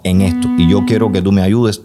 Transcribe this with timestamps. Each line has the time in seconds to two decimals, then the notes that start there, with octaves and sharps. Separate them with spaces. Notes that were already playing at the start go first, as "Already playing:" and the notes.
0.17 B3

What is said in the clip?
en esto y yo quiero que tú me ayudes.